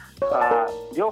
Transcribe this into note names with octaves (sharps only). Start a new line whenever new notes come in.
C#5
D5
A5
A#4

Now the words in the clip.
А, дело